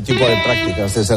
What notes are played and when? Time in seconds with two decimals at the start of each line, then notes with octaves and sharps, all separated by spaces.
0.11 F#4
0.17 G4
0.23 D#5
0.28 E4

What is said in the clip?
tipo de prácticas, desde